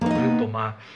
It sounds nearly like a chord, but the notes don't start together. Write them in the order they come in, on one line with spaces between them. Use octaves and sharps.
A#3 D#4 D#5 B3